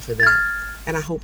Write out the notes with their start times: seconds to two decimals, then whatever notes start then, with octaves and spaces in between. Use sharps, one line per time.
0.20 A6
0.23 G#6
0.27 F6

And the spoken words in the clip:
for that. And I hope